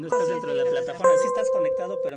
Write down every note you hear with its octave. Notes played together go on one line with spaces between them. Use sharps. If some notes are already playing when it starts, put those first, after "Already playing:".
B4
C5